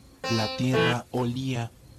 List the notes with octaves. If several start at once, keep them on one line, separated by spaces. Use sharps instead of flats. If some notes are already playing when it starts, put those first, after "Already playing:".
C4
E3 A3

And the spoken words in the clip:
la tierra olía